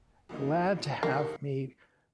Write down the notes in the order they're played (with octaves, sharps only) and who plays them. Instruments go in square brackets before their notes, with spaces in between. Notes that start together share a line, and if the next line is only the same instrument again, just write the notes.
[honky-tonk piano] F2 D3 F#3 A#3 D#4
[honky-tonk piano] C2 C3 D#3 [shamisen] A#3